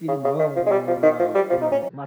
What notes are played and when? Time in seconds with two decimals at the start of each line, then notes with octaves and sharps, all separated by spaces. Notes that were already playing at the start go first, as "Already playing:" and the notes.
0.08 C#3
0.24 C#3
0.39 D#3
0.56 F3
0.66 G#3
0.71 G3
0.88 F3
1.03 D#3
1.19 F3
1.35 G3
1.50 F3
1.61 D#4
1.72 C#4